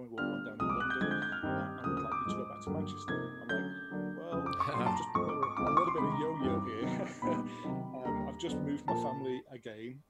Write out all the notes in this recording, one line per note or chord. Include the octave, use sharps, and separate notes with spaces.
D3 G3 B3 D4 F4 F6
C2 C3 F3 G#3 D#6
D6
F#6
G6
D3 F3 G#3 C4 G#6
G6
G6
F6
G2 D#3 G3 C4
D2 C#3 F3 A#3 D#6
D#6
D6
G#2 F3 G#3
G2 D3 F#3 A#3
C3 F3 A#3 D#4 G#6
D3 F#3 A3 C#4 G6
D3 F#3 A#3 D4
F2 C#3 F3 D#6
D6
C#6
A#2 F#3 A3 D4 C6
A5
A#5
G#2 F3 A3 C4 C#6
D6
C#6
C#2 B2 G#3 C4 F4 D6
D6
C#6
C6
C3 D#3 G#3 B5
A#5
A#5
G2 E3 G3 C4 D#4
C3 D#3 F#3 B3 D#4
A#2 G3 B3 D#4 B5
C3 D#3 F#3
D#2 D3 G3 A#3 A#5
F2 D3 F#3 B3 D4
A#2 F3 A#3 A5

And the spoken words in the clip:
We want one down in London, uh, and we'd like you to go back to Manchester. I'm like, well, I've just a little bit of yo-yo here. um, I've just moved my family again.